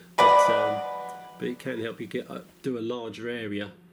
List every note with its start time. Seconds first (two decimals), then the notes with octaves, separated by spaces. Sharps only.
0.18 G#3 B4 D5 F#5